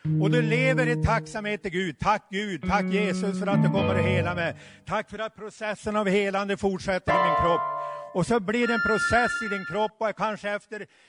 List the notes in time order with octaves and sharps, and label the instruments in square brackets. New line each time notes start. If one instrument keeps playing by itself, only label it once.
[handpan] D#3
[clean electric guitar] F#3
D#3 A3 D4
D2 G2 D3 B4 D#5
[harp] D5 E5 F5 B5 C6
[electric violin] F6 A6